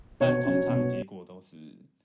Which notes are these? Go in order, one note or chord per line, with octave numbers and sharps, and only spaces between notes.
B2 C#5
F#3 C#4
B2